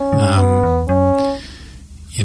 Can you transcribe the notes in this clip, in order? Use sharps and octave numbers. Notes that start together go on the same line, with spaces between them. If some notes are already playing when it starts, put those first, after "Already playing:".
Already playing: C#4
G#2
F#2 B3
E2
F#2 C#4